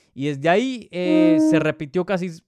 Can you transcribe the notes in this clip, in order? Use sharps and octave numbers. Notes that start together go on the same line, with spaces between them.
D#4